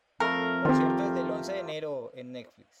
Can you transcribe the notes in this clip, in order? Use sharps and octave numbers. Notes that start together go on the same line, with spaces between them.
F2 A3 A#4 F5
D#3 C4 F4 G4